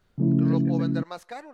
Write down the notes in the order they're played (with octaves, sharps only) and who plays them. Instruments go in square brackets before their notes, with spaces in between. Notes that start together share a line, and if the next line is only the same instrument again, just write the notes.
[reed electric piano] C#3 F3 A3 C#4 E4